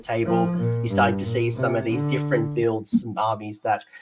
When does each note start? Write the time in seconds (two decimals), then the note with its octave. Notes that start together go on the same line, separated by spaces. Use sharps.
0.25 F3
0.57 A#2
0.90 G2
1.24 A#2
1.56 C3
1.90 D3